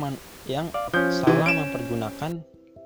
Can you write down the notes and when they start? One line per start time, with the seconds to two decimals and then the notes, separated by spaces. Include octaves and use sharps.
0.74 D5 F5
0.94 F3 C#4 G6
1.27 C3 E3
1.46 C#4 D7 E7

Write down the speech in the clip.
man, yang salah mempergunakan